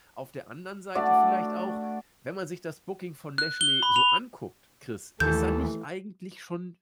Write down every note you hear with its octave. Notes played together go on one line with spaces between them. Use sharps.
A3 D4 F#4 D5
F#6
G7
B5
F7
D#2 E3 A3 A4 G6